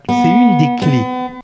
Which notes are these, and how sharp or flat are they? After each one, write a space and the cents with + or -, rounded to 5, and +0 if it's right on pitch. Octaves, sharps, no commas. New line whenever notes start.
B3 -25
B3 +35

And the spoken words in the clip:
une des clés.